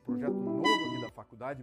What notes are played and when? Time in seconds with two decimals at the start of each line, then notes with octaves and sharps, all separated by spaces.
0.09 B3
0.28 G3
0.47 E4
0.65 D#4 B5
0.84 B2